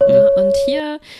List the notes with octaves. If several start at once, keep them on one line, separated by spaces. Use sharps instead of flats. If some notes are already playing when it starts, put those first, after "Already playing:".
C#5